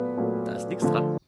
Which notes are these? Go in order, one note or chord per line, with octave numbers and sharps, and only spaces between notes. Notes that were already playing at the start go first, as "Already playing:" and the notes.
Already playing: A#2 F#3 A3 B3 B4
A#2 F#3 A3
D3 F3 A3